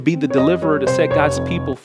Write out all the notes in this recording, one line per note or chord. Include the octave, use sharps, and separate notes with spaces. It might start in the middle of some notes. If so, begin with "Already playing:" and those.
C4
C#5
F2 D#5
G3 C#5
C3 C5
F1 C#5
F2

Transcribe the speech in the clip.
be the deliverer to set God's people